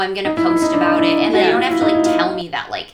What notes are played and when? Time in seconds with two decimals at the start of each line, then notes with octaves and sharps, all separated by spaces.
0.25 D#4
0.37 E4
0.50 E4
0.62 D#4
0.74 D4
0.86 D#4
0.98 E4
1.09 E4
1.22 E4
1.33 F#4
1.47 F#4
1.58 F4
1.71 E4
1.82 D#4
1.95 E4
2.06 F4